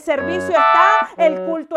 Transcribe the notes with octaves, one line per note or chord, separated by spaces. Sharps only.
F#2 C#5
E5 F#5 A5 D6 E6 F#6
F#3